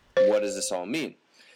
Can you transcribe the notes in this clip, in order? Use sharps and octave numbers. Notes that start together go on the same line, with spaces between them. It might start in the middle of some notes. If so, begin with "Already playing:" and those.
C5